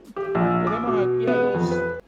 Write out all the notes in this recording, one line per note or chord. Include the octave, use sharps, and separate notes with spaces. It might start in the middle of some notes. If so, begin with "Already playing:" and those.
G4
A#1
D6
B2
B3
F2
B4